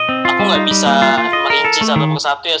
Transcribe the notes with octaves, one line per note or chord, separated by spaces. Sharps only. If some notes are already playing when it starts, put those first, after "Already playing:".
Already playing: D#5
C4
F4
G3
D#4
G3
A#3
F4
F4
D#5
A#4
A4
A3
D#3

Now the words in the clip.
aku nggak bisa merinci satu persatu ya.